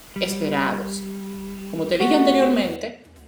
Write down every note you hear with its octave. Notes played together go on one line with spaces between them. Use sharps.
G3
A3 F#4 G4 A4